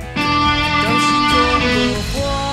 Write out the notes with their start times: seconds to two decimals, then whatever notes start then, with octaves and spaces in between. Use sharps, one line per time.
0.17 D4
0.90 D4
1.61 B3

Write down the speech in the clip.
当心中的欢